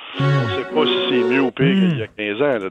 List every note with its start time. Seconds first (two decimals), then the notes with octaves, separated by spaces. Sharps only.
0.17 C#4 F#4
0.71 F#3 G3 B3 C#4 F4 G4
1.10 F#4 A4 A#4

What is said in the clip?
On ne sait pas si c'est mieux ou pire qu'il y a 15 ans, là,